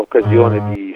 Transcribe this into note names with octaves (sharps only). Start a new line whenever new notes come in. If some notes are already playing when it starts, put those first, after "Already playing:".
G#2